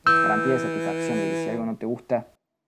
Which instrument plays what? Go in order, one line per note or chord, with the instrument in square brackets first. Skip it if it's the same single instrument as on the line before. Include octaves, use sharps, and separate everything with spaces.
[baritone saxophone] E3 [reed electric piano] E6 G6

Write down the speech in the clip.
Garantía de satisfacción, de que si algo no te gusta,